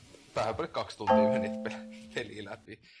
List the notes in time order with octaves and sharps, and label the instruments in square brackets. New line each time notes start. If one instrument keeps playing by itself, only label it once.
[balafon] A3 C5 G5 A5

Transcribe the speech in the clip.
vähän päälle kaksi tuntia meni pe- peli läpi,